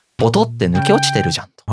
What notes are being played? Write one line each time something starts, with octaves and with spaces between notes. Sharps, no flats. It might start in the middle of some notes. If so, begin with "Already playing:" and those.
A#2
C#3 G5